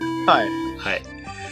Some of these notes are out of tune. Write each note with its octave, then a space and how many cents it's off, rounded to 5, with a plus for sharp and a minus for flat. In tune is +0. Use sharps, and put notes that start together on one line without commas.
E4 -10